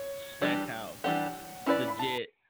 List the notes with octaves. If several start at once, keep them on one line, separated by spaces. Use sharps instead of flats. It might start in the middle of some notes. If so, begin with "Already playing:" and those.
Already playing: C#5
E3 G3 D4 G4
E3 G3 D4 G4 F#5
C#4 E4 B4 D5 B5
B5
A5